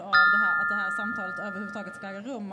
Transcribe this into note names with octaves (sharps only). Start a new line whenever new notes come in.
D#6 F6 A6